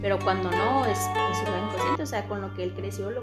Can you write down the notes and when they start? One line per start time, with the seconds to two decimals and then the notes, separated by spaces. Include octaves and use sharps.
0.21 F#4
0.52 A4 C#5
0.83 F#4
1.15 A4 C#5
1.46 D#4
1.77 F#4 B4 E5